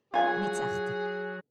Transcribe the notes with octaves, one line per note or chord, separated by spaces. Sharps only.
F#3 F4 F#4 G#4 G#5